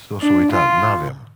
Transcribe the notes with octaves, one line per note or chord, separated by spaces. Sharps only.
D4
F4